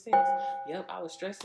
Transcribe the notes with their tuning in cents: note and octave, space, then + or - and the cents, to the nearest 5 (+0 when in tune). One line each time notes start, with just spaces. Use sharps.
C5 +45 G5 +45